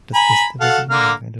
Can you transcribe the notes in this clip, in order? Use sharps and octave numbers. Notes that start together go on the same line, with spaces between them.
G#5 A#5 B5
F#4 A4 F5
D3 A#3 F6